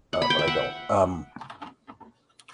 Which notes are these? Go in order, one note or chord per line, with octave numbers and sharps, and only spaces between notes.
F#5
B5
G5
E5
F#5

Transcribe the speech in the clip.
uh, but I don't. Um,